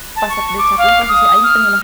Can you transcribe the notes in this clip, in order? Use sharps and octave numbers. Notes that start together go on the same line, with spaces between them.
A5
C#6
D6
F5
D#6
F6